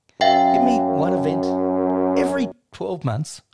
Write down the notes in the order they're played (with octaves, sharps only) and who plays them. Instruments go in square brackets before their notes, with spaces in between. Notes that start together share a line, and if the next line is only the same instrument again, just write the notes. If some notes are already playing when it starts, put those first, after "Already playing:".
[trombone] F#2 [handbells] E5 F5 G5